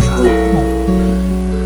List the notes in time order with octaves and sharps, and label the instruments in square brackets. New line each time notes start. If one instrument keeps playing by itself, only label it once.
[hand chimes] E4 A4 A#4 F5 A#6